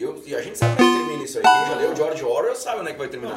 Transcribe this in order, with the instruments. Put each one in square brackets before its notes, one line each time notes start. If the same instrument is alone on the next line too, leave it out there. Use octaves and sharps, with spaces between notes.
[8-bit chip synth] A#2
B3 F4 C6
[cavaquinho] F#5 [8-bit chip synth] A5 B5